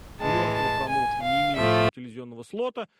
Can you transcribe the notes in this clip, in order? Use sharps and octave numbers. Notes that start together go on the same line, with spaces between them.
A2 E3 G#3 A5
A5
G#5
F5
A2 F3 A3 E5